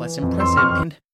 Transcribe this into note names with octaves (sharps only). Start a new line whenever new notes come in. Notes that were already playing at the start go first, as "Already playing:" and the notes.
Already playing: E3
F2
C6 E6
F2 C#6 F6